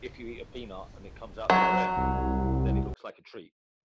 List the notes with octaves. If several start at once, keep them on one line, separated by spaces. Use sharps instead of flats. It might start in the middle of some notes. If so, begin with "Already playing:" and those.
F#3
C2